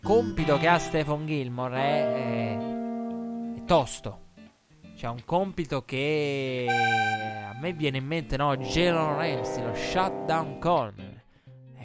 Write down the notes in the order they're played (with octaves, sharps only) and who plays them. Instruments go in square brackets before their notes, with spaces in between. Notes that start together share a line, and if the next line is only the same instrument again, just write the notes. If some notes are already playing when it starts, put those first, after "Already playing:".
[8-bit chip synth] G2 G3 E4
[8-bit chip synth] E3 [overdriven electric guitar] E4 G4
[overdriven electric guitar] A#3 [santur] D#4 G4 E5
[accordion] G5
[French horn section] G2 C3 D#3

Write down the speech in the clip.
compito che ha Stephen Gilmore è, è, è tosto. Cioè, un compito che a me viene in mente, no? Jalen Ramsey, lo shutdown corner.